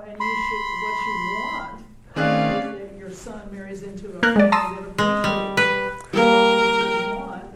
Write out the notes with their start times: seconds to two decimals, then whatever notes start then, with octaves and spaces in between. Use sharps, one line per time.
0.20 B5 C6
2.16 D#3 A3 C4 C#4 G#4 D5 F5 F#6
4.23 A#3 A#4 F#6
4.36 G#3 D5
4.52 A5 A#5 C6 D#6 E6
4.98 G#3
5.24 G3
5.57 B4
6.13 G3 A#3 A#4
6.81 G5